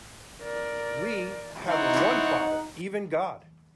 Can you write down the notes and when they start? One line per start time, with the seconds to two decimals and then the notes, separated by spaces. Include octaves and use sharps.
0.43 A#4 D5
1.69 C4 D#4 E4 C#5 F#5